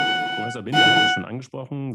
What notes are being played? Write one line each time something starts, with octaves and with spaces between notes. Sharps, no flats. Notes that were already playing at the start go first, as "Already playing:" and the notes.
Already playing: F#5
F#5